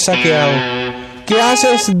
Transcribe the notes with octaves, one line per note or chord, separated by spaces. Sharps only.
B2
G#4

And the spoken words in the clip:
saqueado, que haces